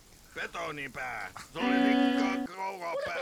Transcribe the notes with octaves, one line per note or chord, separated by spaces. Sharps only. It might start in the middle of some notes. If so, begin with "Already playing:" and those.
B3 C#4